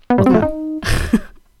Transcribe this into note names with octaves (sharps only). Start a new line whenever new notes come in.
B3
G3
C4
A3
D#4